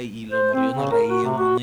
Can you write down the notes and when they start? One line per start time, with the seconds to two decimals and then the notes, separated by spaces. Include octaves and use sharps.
0.32 C5
0.54 C4
0.76 C#3
0.91 A#4
1.09 F#4
1.24 C3
1.37 F#4